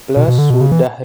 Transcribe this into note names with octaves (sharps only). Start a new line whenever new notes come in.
B2
B2
D3
B2
C#3
E3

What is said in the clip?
Plus sudah